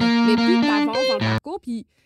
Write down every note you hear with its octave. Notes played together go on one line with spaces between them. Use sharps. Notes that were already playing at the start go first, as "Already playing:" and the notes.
A#3
A#3
D4
C5
A2